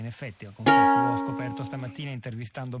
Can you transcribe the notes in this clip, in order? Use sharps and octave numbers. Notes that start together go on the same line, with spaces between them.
C#4 A#4